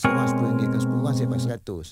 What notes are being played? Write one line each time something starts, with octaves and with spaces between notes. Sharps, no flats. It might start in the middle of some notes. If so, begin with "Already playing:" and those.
B2 G#3 C4 A#4 C#5 G#5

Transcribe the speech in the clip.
Seorang RM10, kalau 10 orang saya dapat RM100.